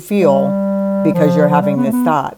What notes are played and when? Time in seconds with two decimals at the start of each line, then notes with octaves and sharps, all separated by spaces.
0.21 G3
1.14 F3
1.49 F3
1.61 G3
1.76 B3
1.86 A3
1.92 B3